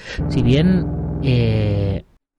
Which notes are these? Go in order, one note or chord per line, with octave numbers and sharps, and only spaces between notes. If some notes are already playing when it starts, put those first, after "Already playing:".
B1 E2 D3